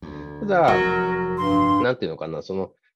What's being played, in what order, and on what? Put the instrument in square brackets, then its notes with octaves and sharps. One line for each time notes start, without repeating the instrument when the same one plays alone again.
[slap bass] D2
[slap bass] F1 E2 [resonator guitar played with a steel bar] F#3 [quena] A#4
[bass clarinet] G2 [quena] C6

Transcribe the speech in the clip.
ただ、なんていうのかな、その、